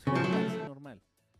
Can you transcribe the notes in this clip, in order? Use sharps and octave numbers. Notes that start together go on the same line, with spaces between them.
C#3
F3
F#3
A3